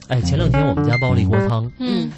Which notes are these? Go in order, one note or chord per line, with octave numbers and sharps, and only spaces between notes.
F2
A#1
C#4
D3
C7
F#2
G3